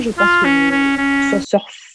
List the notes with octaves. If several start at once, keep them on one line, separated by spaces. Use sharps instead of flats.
F4
C#4
C#4
C#4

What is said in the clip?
Je pense que, que ce soit